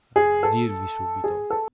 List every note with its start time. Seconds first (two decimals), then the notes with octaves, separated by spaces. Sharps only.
0.16 G#4
0.43 A4
1.24 G#4
1.50 A4